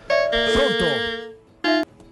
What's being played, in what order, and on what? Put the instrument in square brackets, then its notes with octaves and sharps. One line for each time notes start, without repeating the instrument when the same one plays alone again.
[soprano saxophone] C#5 [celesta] D5 E5
[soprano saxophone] A#3
[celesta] A4
[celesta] D#4 E5 [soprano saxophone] F4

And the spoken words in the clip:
Pronto?